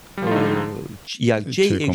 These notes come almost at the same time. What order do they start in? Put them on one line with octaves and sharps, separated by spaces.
G3 F3 F4 D#4 D3